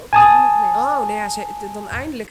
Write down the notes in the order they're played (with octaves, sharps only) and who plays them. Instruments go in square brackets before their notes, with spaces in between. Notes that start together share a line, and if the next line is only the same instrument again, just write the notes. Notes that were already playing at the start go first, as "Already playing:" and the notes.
[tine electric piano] G#5 A5 D#6